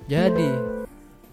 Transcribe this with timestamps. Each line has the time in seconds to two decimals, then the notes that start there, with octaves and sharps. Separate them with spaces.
0.17 A3
0.27 C5
0.36 B4